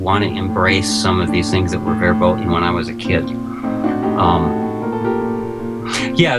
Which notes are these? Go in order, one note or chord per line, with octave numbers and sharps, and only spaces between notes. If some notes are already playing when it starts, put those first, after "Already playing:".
A2
A2
A2
A2 D4
A2
A2
A2 D4
A2
A2
A2
A2
A2
A#2
A#2
A#2
A#2 C4
A#2
A#2
A2 C4 D#4
A2 D4 F#4
A2 D#4 G4
A2 F#4 A4
A2
A2
A#2 A#4
A4
A#2 G4 A#4
A#2
A#2
A#2
A#2
A#2 C4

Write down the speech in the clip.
want to embrace some of these things that were verboten when I was a kid. Um, yeah.